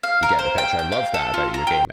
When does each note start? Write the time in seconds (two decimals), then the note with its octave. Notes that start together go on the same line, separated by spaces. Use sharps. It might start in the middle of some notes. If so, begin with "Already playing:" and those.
0.03 F5
0.23 A#4
0.39 C5
0.58 G5
0.79 G6
0.92 F5
1.14 A4
1.34 F4
1.54 A#5
1.67 G5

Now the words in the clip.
you get the picture. I love that about your game.